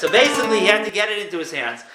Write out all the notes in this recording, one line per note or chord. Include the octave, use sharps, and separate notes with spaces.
C5
A#3
D4
C#4
A3